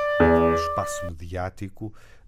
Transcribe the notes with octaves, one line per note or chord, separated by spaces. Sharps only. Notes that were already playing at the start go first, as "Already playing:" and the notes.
Already playing: D5
E2